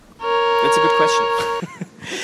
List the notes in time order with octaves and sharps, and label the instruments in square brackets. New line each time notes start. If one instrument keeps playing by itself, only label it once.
[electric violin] A#4 C#5